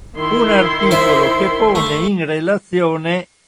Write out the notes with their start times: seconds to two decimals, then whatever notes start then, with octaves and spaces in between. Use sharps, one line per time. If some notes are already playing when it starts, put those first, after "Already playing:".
0.17 D#3 E4 C6
0.91 C5 E5
1.75 A3